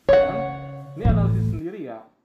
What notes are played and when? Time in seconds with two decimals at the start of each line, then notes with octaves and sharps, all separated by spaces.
0.09 C#3 C#5 F#5
1.05 A2 E3